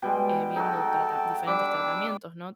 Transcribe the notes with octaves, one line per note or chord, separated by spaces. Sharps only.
B2 G3 G#3 G5
D#4 F#4 A4
G3 D4 D6 E6